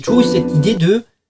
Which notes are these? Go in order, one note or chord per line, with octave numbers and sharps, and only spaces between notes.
F2 F3 B3 D4 B4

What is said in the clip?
toujours eu cette idée de,